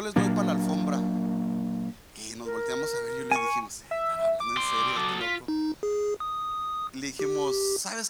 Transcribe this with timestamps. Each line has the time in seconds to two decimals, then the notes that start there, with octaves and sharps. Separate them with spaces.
0.16 A#2 F#3 A#3 D4
2.45 A#4
3.32 G#5 C#6
3.91 E5
4.40 D6
4.57 G3 C6
4.97 F#3 A4
5.20 F4 B6
5.48 D#4
5.83 G#4
6.20 D#6
7.19 G4